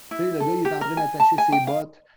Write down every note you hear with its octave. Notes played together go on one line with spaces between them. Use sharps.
E4
A4
G4
A#4
G#5
A5
G#5
G5
F5